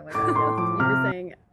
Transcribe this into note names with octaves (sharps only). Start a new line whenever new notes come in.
A2 D6
A2 C6
F3 D6
C3 F6